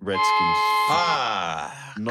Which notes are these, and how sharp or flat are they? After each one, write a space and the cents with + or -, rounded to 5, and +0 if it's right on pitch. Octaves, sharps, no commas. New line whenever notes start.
G#4 +45 C6 +0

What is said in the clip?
Redskins. Ah, No.